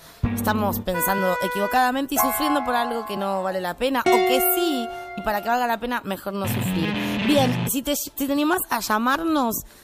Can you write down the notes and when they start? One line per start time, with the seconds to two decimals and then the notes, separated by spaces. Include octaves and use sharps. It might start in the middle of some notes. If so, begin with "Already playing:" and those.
0.23 G2 A#3 B3
0.94 B4
2.16 E5 F#5 G#5 C6 C#6
4.06 F#4 F5
6.44 G#2 B2
6.65 F#2
6.82 G#3
6.94 G#3 D4
7.19 G3 A3
7.38 B2 F3